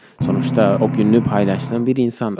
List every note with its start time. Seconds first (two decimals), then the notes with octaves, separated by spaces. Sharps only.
0.21 C3 E3 B3 C4